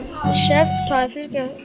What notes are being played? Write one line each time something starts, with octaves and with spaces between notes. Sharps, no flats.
G2 D3 F#3 F#5